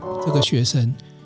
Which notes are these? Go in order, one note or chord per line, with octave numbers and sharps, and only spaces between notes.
F#3 C6
B5
A3 D4